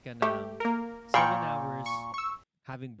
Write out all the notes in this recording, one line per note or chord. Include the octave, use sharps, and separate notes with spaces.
A3 G4
A#3 A#4
A#2 F5 G5 B5 C#6
C#6
C#6 E6